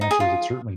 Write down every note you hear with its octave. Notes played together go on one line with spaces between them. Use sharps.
D#4
G#4
F4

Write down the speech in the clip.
answer is it certainly